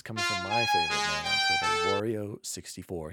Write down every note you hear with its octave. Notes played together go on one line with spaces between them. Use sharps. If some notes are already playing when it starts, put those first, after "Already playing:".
F4
G#5
G#3
G5
A4